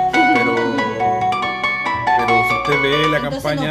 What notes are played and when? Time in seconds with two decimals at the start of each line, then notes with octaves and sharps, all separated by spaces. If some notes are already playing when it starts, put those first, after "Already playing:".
Already playing: F#4
0.13 B4 F#5
0.35 B4 C#6
0.57 B4
0.78 C#5 B5
1.00 F#4
1.21 F#4
1.32 D6
1.42 D5 C#6
1.63 D5 C#6
1.85 E4 B5
2.07 F#4 A5
2.19 D6
2.28 F#4 C#6
2.50 C#5 D6
2.65 D6
2.71 B4 C#6
2.92 D5
3.04 D6